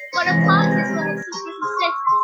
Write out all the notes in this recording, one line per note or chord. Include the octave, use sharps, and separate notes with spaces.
C3 E3 F#3 G#3 C4 C#4